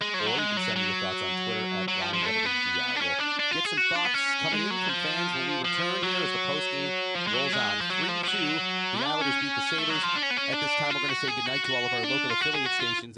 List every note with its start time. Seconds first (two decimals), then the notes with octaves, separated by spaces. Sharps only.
0.01 G#3
0.14 F#3
0.19 F3
0.26 F#3
0.38 G#3
0.57 F#3
0.76 F#3
1.88 F#3
2.02 F3
2.13 F3
2.22 G#3
2.26 A3
2.45 B3
2.96 D4
3.02 C#4
3.20 D4
3.40 D4
3.51 F4
3.65 G#4
3.77 F#4
3.96 D4
4.05 B3
4.14 C#4
4.52 G#3
4.71 F#3
4.89 F3
5.65 F3
6.03 F#3
7.15 F3
7.27 G#3
7.34 F#3
7.53 G#3
7.81 F3
7.90 F#3
8.08 F3
8.23 F3
8.27 F#3
9.03 D4
9.21 C#4
9.79 A3
9.90 F#3
10.04 F3
10.16 D4
10.23 C#4
10.31 B3
10.37 C#4
10.54 D4
10.91 F4
11.09 F#4
11.28 G#4
11.47 F#4
11.65 F#4
12.04 D4
12.30 F4
12.41 F#4
12.54 G#4
12.66 F#4
12.79 F4